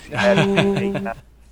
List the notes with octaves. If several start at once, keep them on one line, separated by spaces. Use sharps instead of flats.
G3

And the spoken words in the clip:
She had to be eight, nine,